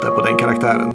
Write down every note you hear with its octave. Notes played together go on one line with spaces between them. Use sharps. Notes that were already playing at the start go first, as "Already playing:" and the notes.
Already playing: A#2 C#5 D#5
G#3 G#4
A#2
A#2
G#3